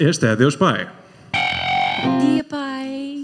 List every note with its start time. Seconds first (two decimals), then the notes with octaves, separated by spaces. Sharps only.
1.34 F#5 G5
2.03 C3 C4 F4